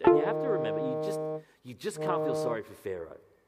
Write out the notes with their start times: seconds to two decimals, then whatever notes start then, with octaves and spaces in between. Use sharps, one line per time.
0.04 D#3 F4 A4
1.93 D#3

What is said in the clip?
And you have to remember, you just, you just can't feel sorry for Pharaoh.